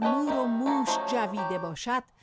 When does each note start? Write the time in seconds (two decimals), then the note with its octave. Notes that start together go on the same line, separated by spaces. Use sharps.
0.02 C#4 B4 D#5 G5 A5
0.27 D#3 G3 D#4 E5
0.66 A3 A#3 F#4 A4
0.87 F3 F#3 A3 C#4 D#4
1.37 F#3 G4